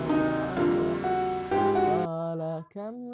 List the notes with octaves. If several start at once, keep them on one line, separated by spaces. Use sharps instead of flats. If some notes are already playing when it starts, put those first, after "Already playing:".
Already playing: D2 C3 D#3 F#3 A#3
D#4
F2 D3 G3 A#3 F4
F#4
G#2 F3 G#3 G4
F#4